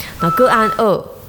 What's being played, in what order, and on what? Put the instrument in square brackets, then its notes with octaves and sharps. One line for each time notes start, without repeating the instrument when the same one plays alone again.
[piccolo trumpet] E6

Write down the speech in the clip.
那个案二。